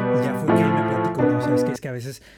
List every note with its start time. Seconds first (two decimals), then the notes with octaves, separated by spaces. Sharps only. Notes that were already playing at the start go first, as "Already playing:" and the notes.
Already playing: B2 G3 B3
0.48 A2 F3 A3
1.19 B2 B3 D4
1.43 D4